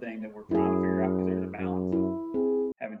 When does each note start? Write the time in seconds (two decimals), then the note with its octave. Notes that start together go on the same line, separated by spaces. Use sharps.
0.51 F#2 E4 G#4
1.59 F#2
1.92 E4
2.34 C4 G#4